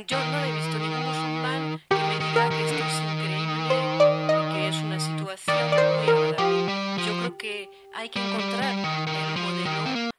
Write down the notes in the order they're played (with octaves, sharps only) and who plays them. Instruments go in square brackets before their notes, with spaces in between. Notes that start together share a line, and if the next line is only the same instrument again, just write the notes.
[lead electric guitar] D#3
[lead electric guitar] D#3 [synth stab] G4
[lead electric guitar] D#3
[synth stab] A#4
[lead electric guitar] D#3
D3
D#3
[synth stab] C5
D5
D#5
[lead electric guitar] D#3 [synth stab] D5
[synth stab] D5
C5
A#4
[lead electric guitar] F3 [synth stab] G4
[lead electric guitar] G3
F3
G3
G3
G3
D#3
D#3
F3
D#3
C4
A#3